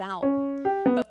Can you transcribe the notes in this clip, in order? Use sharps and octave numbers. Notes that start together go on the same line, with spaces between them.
C#4
G4
B3